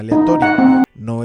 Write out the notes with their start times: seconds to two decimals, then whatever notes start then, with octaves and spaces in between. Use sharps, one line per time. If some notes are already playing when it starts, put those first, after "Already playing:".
0.12 D#4
0.42 F#5
0.58 C4